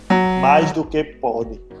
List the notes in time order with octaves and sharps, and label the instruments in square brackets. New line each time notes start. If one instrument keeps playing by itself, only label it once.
[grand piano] F#3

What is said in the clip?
mais do que pode.